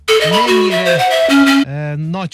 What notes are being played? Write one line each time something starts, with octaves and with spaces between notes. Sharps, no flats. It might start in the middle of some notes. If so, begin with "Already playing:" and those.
A4
D#5
B5
F#4
E5
C5
F#5
E5
C#4
C#4